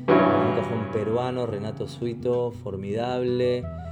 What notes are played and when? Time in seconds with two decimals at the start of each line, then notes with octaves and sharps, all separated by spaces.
0.08 G2 E3 F#3 C#4 E4